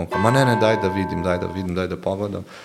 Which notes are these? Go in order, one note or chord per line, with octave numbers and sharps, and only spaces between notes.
F#4 D#5 A5 B5 C#6 G6